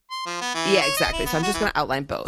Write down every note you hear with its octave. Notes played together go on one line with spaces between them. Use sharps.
C6
F3
B3
E3
C#5
D#5
E4
B3
F#4
E3